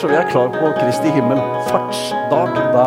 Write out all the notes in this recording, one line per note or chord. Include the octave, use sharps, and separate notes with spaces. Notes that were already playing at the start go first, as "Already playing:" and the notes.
Already playing: C#3 A#4
F#3 G#4
F#3
C#3 D#4
D#4
B2 C#4
C#4
G#3
B3
G#3
B3
B2
C#4
B2 B3
G#3
G#3 C#4
B2
E4
C#3 D#4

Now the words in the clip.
så vi er klar på Kristi himmelfartsdag. Da